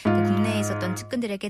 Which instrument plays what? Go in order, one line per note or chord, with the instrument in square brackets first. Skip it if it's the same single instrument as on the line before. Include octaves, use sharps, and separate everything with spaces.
[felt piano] G#2 F4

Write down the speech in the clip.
그 국내에 있었던 측근들에게